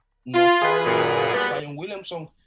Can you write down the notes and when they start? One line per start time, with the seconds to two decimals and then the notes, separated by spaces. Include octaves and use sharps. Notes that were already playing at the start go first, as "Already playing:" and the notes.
0.34 F4
0.62 G#4 B4
0.86 F#2 A#2
1.33 G3 B3